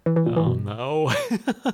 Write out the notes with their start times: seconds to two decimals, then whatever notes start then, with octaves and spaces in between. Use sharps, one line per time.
0.06 E3
0.16 E3
0.26 A#2
0.36 E3
0.47 B2